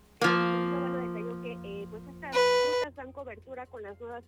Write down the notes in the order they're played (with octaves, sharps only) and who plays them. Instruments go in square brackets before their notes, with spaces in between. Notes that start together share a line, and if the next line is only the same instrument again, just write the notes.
[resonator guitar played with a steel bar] F3 A#3
[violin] B4